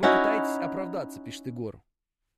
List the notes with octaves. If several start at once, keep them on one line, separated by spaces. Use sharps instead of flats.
C#4 D#4 E4 F#4